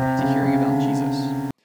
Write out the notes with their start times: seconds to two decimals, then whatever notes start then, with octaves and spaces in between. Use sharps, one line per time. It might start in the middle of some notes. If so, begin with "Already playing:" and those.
Already playing: C3
0.19 C#3
0.43 C#3
0.68 D3